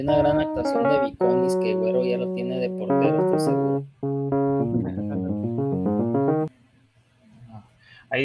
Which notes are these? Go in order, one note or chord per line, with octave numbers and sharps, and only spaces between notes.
D#4
C#4
A#3
C#4
F#3
C#3
D#3
F#3
D#3
C#3
C#3
C#3
A#2
F#2
G#2
F#2
G#2
A#2
C#3
F#2
G#2
A#2
C#3
D#3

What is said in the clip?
una gran actuación de Viconis, que Güero ya lo tiene de portero, estoy seguro. Ahí